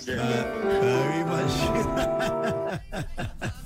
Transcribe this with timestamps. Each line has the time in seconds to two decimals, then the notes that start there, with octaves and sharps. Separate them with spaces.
0.20 A#3
0.29 A3 D4
0.53 A3
0.62 G3 G4
0.94 E3 G3
1.27 C3 D5
1.39 D3
1.50 C3
1.60 A#2 E4
1.92 G4
2.26 A#3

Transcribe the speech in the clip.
Ah, ah, eu imagino.